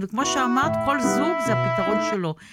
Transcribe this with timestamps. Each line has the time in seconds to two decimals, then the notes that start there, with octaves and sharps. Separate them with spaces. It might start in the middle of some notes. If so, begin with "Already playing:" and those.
0.20 B3 E4 F#4
0.62 A2 E4
1.03 G3 B3 D#4
1.46 B2
1.87 A3 D#4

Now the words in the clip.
וכמו שאמרת, כל זוג זה הפתרון שלו.